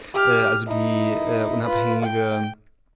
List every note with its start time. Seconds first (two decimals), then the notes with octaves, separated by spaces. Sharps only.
0.14 G4 F6
0.67 D#4 E4
1.64 F4 B4
2.03 G5